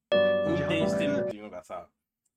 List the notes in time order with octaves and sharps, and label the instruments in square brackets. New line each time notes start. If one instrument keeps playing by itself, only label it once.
[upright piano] G2 F#3 B3 F#4 [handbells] D5
[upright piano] F#1 F#2 D3
A1 A2 G3 B3 E4
B2 F#3